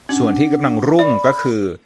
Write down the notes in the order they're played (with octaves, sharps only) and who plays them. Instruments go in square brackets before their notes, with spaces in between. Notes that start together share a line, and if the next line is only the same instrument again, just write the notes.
[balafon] C#4 [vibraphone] D4 F#5
[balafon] D5 [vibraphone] B5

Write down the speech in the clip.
ส่วนที่กำลังรุ่งก็คือ